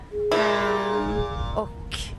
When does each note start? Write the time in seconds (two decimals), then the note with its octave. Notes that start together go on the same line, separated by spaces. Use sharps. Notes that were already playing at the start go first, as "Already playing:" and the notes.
0.11 G#4
0.31 A#2 E4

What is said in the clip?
ehm, och